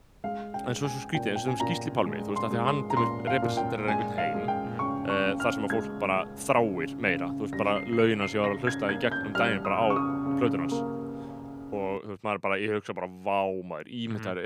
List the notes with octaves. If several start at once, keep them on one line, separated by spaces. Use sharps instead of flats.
G#3 F5
G5
G#3
G#5
A#2 G5
G5
G#5
A#2 A#5
G#3
C6
G#3
C6
A#5
A#2 C6
F5
A#2
G5
G#3 G#5
F5
G#3
G5
C#3 C#6
C#6
C#3
F6
G#3 G#6
G#3
C#3
C#3
G3 A#6
C7
C7
C#3 C#7
C7
C#3 A#6
G#6
A#3 G#6
G6
G3 F6
D#6
C#3
C#6
D#6
C#3
A#3